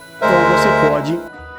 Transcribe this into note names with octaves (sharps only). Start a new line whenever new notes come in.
D2 G#3 A#4 C5 E5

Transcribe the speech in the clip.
ou você pode